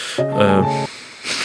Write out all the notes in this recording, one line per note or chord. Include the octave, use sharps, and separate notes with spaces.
C#3 D#5
A5
A3
G#5
C#3 A5